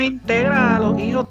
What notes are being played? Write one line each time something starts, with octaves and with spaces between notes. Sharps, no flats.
F#2 D3 F#3 A3 C#4